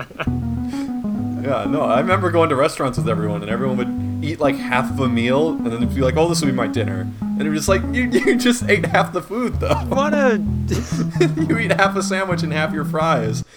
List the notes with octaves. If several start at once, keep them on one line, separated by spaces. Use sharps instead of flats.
E2 B2 B3
A#3
B3
C#4
B3
G#3
A#3
G#2 B3
C#4
B3
A#3
G#2
D#3
G2 E3
G3
G#3
B3
G2
C#4
B3
A#3
G2 B3
A#3
A#3
B3
C#4
B3
A#3
E2 C#3 G3
D#3
E3
E3
G3
C#4
G#2 B3
G#3
E2 C#3 A#3
C#4
B3
C#4
B3
G#2 G#3
E3
E3
E2 C#3
G3
G#3
E2 B2
E3
D#3
G2 E3
D#3
E3
G3
G2 E3
G3
E3
E3
B2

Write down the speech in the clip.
yeah, no, I remember going to restaurants with everyone, and everyone would eat like half of a meal, and then be like, "Oh, this will be my dinner," and it was just like, "You, you just ate half the food, though. what a you eat half a sandwich and half your fries.